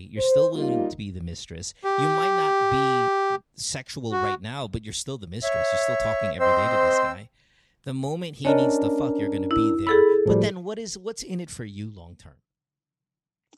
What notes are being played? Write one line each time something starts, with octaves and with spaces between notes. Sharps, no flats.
C5
G3 A#3 D#4 F4
G4
F#4
C#5 E5
C4 C5 D#5 C6 E6
C#4 D4 A#4 C#5 D#5
E4
G#4 A4 B5 E6
A2 F3 G3